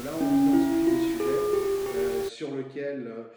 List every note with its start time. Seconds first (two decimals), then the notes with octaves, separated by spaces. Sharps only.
0.21 C#4
0.53 E4
0.87 F4
1.20 G#4
1.53 G4
1.86 G4